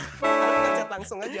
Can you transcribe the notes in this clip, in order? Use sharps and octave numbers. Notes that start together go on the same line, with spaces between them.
A3 D4 E4 C#5 G#5